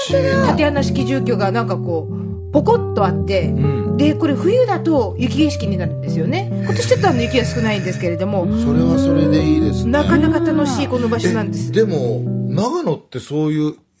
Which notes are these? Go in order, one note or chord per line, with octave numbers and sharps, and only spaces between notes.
F#2 F4
D#3 F#3 A3
F2
C#3 F#3 A3
B2 F#4
F#3 A3
B2
G#3
G#2 G4
F3 G#3
F2
C3 E3 G3
G2 G4
D#3 G3
F2
D3 F#3 A3
G2 G#4
D#3 F#3 A3
A2
F#3 A3
B2 A4
G3
F#2
C#3 F#3 A3
F#2 D5
D3 F3 G#3
C3
E3 G3
A#2
G3
G#2
D#3 F#3
E2 D#5
C3 E3
B2
G#3
G#2 D5
D#3 G#3
E2
C3 F3 G#3
F#2 C#5
C5
D3 G3
B4
E2 F#4
B2 G3
E2
B2 F#3 A3
A#2 F4
F3 G#3
G2
E3 A3
A2 E4
F3 G#3
B2
G3
B2
G3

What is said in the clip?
縦穴式住居がなんかこうポコッとあって、うん。でこれ冬だと雪景色になるんですよね。今年ちょっとあの雪が少ないんですけれども、それはそれでいいですね。なかなか楽しいこの場所なんです。えでも長野ってそういう